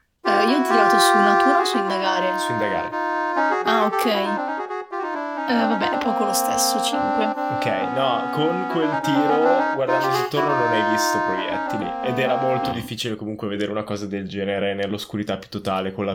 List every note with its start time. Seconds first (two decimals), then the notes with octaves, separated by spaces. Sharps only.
0.25 F4 G4
0.47 E4 F#4
0.69 F4 G4
1.58 F#4 G#4
1.73 F4 G4
1.88 E4 F#4
2.02 D#4 F4
2.91 D#4 F4
3.36 C#4 D#4
3.51 F#4 G#4
3.65 F#4 G#4
3.80 G4 A4
3.92 G4 A4
4.03 F#4 G#4
4.14 E4 F#4
4.25 D#4 F4
4.36 C4 D4
4.47 C#4 D#4
4.58 F#4 G#4
4.69 F#4 G#4
4.91 F4 G4
4.99 F#4
5.02 D#4 F4
5.14 D4 E4
5.36 C#4 D#4
5.58 C4 D4
5.69 C#4 D#4
5.80 D#4 F4
5.92 C4 D4
6.03 A#3 C4
6.92 C4 D4
7.36 C4 D4
7.81 B3 C#4
8.69 E4 F#4
8.80 D4 E4
8.91 C#4 D#4
9.02 C#4 D#4
9.14 C4 D4
9.28 B3 C#4
9.44 C4 D4
9.58 C#4 D#4
9.88 D#4 F4
10.03 F4 G4
10.14 F#4 G#4
10.36 E4 F#4
10.47 D#4 F4
11.36 D4 E4
11.51 C#4 D#4
11.65 C4 D4
11.80 A#3 C4
12.03 A3 B3
12.25 A#3 C4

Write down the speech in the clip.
eh, io ho tirato su natura o su indagare? Su indagare. Ah, ok. Eh, vabbè, è poco lo stesso, 5. Ok, no, con quel tiro, guardandosi attorno, non hai visto proiettili. Ed era molto difficile comunque vedere una cosa del genere nell'oscurità più totale, con la